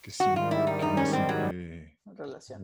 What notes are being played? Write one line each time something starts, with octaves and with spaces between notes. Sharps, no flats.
G#2 D#3 G3 F#4
F4
E4
D#4
D#4
C#4
C4
F#3